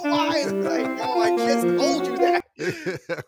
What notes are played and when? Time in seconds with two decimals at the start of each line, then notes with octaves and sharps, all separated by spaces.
0.04 D4
0.22 E4
0.42 G3
0.64 E4
0.77 C4
1.00 A5
1.15 F4
1.37 A#3
1.62 F3
1.80 C#4
1.99 F#4
2.18 F4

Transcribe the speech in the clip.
wise. like, yo, I just told you that.